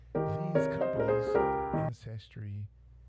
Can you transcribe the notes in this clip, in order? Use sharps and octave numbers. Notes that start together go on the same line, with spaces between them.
D#3 G4 A#4
C3 A#4 C#5
C5 D#5
C#2 A#4
G#4 C5
G#4
C#2 G4 A#4
D#3